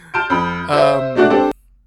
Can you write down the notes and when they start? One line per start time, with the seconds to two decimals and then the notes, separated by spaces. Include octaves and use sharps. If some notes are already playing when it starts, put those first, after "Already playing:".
0.14 A5 C6 F6 G6 D7
0.30 F2 B5
0.73 C5 E5
1.15 G#3 A3 D4 F#4 D5
1.30 C4 D4 G4 A4 C5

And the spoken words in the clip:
um,